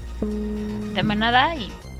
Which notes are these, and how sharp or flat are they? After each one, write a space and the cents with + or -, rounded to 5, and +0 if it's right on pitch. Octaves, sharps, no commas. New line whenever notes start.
G#3 +25